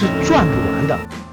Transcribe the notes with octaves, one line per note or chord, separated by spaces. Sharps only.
F2 A3 C#4 D#4 A#4 E6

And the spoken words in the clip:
是赚不完的，